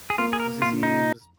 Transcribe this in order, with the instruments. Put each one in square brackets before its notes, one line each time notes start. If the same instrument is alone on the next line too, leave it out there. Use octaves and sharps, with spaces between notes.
[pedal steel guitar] G#4
[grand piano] A#3 [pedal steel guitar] F4
[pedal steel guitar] G#4
A#4
[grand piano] A#2 [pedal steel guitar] F4
[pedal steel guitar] D#4